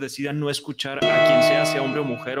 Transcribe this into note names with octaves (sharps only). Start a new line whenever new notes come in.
D#3 F#4 E5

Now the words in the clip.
decida no escuchar a quien sea, sea hombre o mujer